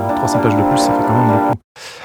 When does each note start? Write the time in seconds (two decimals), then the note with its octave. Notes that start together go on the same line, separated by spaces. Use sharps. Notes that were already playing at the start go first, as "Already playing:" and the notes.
Already playing: A#2 G3 A#3 E4
0.09 D4
0.33 A#2 G3 A#3 D4
0.56 C4
0.71 F4
0.79 A#2 G3 A#3 E4
1.04 D4
1.26 A#2 G3 A#3